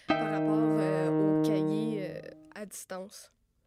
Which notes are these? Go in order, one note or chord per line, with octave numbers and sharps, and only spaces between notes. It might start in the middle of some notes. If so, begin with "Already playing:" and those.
D#3 D#4 E5 G5